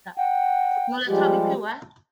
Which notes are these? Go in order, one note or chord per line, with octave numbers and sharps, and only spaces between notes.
F#5 G5
F3 G3 G#3 G4